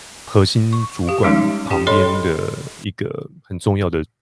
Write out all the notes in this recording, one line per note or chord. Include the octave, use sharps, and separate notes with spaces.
C#6
G4 F5
F3 G3 G#3 C#4 D#4
C#4 G4 G5
A4 C#5 D#5 B5 C6